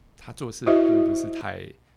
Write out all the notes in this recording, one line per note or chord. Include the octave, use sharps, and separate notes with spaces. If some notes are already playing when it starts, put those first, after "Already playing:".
E4 F#4 G#4 C5 D#5 E5